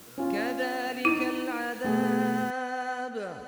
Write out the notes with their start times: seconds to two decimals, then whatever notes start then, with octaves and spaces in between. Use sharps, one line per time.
0.18 C#4 F4
1.05 D#4 E4
1.84 B2 A3 G#4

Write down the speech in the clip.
كذلك العذاب